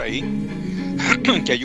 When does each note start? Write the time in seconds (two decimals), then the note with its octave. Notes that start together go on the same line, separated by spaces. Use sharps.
0.09 C#3
0.22 G#3
0.36 D#3
0.50 F#3
0.65 F#3
0.78 C#4
0.93 C#3
1.07 B3
1.21 G#3
1.35 D#4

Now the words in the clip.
ahí, que hay